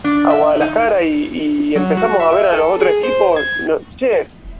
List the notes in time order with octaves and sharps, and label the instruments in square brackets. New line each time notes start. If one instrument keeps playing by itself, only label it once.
[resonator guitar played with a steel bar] D4
E5
D#4
[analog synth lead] F#3
F#4
E5
A4
G#4
C5
G#6